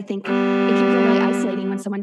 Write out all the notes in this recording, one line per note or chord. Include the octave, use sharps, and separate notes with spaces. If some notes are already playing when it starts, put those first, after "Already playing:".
G3 B3